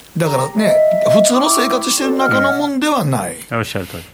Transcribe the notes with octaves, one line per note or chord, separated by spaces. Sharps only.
G4 A#5
D#5 E5
E4 G5 C#6 D6
F#4 A4 B4 D5
D#5 F#5 F6